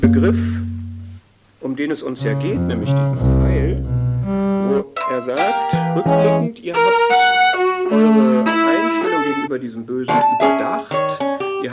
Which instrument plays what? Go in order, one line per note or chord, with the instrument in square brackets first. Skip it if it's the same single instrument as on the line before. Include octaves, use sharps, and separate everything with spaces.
[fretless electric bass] F#2 A#3
[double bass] C#3
F2
C#3
C2
B2
G3
[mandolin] E5 C6
A#3 G4 A#4
[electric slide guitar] E3 B4
[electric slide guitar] E3 [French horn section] G#3 C#4
[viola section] A#4
F#5
F#4
A3
E4
A4
[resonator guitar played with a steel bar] D3 F3 G3 A3 A#3
A5
C#4 G#4 E5
D#3 C#5
C#4
G4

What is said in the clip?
Begriff, um den es uns ja geht, nämlich dieses Heil, wo er sagt, rückblickend, ihr habt eure Einstellung gegenüber diesem Bösen überdacht, ihr